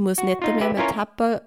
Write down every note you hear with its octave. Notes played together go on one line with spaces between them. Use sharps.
F#4
D#4 F4
G4 B4 E5
C#4 E4 F4 A#4 C#5